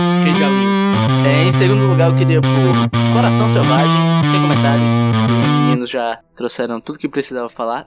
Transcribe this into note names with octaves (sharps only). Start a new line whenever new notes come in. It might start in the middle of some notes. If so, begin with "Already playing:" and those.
Already playing: F3
G3
A2
C3
C3
C3
A#2
A#2
D3
E3
D3
A#2
A2
A#2
D3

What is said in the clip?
Os Cagealinhos. É, em segundo lugar, eu queria pôr Coração Selvagem, sem comentários. Os meninos já trouxeram tudo que precisava falar.